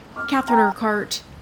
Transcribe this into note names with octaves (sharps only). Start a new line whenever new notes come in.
D6 F6
G5 A#5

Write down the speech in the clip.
Catherine Urquhart,